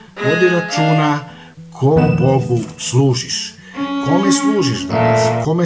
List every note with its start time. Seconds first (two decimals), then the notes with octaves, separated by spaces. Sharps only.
0.16 G#3 G#5
0.69 D4 F5
1.95 F2 A2 D#3 B3 B4 E7
3.75 C#4
4.90 A#2 A3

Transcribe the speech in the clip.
vodi računa kom Bogu služiš. Kome služiš danas? Kome